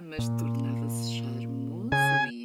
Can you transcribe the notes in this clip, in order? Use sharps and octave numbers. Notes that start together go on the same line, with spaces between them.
A#2
C#3 G#5